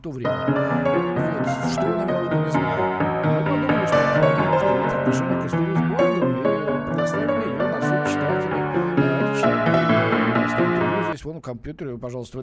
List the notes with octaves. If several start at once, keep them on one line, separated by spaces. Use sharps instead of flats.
F1 D#5
C#3
D5
E2
C#5
F3
F#1 D#5
C3
F5
E2
E5
F3
F#1 D#5
D#3
F#2
F#3
A1
D#3
G2
A1
F#1 D5
D#3
C#5
F#2
C5
G3
F#1
C3
F2
E3
E2
F3 C#5
C3 C5
G#3 C#5
G1 C#5
E3
D5
G2
C#5
A3
G1 D5
D3
G2
F#3
D2
F3
C#3
G#3
A#1 E5
E3
E5
A2
A#1
A#1
F3
G#2